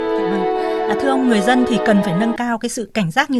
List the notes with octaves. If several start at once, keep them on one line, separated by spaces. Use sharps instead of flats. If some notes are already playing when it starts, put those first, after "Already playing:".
Already playing: B3 E4 A4
F#4 F#5
A3 E4 A4
B3 D#4 F#4 A4 D#5
D#4 D#5
A3 E4 G#4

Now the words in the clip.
Dạ vâng. À, thưa ông, người dân thì cần phải nâng cao cái sự cảnh giác như